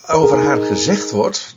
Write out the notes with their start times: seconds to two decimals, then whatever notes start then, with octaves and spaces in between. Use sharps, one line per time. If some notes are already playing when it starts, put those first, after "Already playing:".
0.13 A#4
0.23 G#4
0.33 D#4
0.43 D#4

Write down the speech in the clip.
over haar gezegd wordt